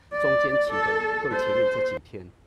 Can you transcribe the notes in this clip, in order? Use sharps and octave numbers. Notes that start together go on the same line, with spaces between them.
D5
A4
C5